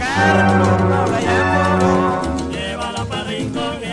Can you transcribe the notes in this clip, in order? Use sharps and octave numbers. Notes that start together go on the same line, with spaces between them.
G2 F#3 G5
F#2 F#3 A5